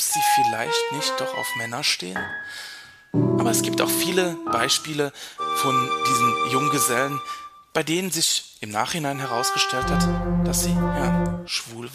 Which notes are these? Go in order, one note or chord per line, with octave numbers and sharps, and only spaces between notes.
G#5
A#4
C4
B5
G#6
G2 B2 F#3 E4
D#6 E6
D#2 G5 D6
G4
G1 F3
D4